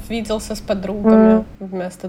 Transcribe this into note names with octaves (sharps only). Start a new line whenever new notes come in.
A3